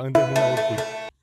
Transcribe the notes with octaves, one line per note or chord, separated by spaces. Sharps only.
E4 B4
A3
A3
A3